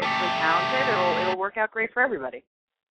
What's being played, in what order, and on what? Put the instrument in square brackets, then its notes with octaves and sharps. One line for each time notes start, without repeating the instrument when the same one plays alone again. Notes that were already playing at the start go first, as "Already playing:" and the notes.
[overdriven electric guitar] A3 G4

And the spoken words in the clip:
musically talented it'll it'll work out great for everybody